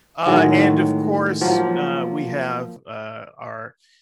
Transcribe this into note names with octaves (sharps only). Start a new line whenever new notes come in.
A2 D#3 F#3 G#3
F3 F#3 A#3